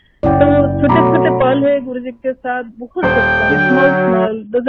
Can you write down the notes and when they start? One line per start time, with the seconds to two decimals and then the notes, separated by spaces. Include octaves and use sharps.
0.23 F#1 C#4 E4 D5 F#5 G5
0.89 B2 F#3 A3 A#5 B5 D6
3.03 D#1 C5 G5
3.49 D3 F#3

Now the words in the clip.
तो छोटे छोटे पल है गुरु जी के साथ, बहुत सत्संग है small small those